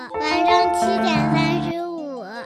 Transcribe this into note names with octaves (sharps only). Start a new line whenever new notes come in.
A4
F4
A4
F4
A3
A3
D2
D3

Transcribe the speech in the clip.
晚上七点三十五，